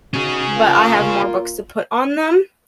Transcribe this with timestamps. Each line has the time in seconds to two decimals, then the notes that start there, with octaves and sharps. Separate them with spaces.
0.14 E2 C#4 D#4 F#4 G#4
0.53 A#3 F4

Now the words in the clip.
but I have more books to put on them.